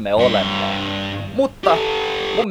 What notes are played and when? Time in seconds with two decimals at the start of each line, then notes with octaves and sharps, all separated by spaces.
0.18 G2 C6
1.64 G4 A4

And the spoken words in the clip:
me olemme. Mutta mun